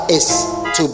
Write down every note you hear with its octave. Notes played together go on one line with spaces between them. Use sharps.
G#2 E4 F4
G#4 F5 B5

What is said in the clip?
is to